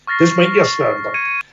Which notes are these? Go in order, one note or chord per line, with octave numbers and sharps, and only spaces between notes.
C#6 F6 A6 A#6 C7
G#6 C#7 D#7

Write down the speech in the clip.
Dis my eerste indruk.